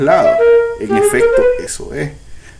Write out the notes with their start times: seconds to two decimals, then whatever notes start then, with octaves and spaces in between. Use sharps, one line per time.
0.09 E5
0.24 E5
0.38 A#4
0.89 G4
0.99 G#4
1.20 A#4
1.32 C5
1.40 B4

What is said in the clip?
lados. En efecto, eso es.